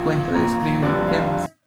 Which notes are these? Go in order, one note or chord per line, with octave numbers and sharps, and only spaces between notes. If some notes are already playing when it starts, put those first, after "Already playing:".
Already playing: A#1 A#2 A#3
A#1 A#2 A#3 A#5
F1 F2 D3 G3 D5
F5